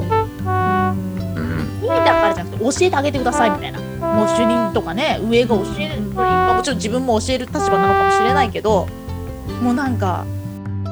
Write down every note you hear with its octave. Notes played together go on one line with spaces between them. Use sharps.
A4
F#4
E4
D4
E4
F#4
G4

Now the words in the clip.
うん。うん。無理だからじゃなくて教えてあげてくださいみたいな。もう主任とかね上が教えるより、まあ、もちろん自分も教える立場なのかもしれないけどもうなんか